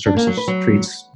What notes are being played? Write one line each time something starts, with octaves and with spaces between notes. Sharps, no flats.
D4
A#3
F#3
B4
F#3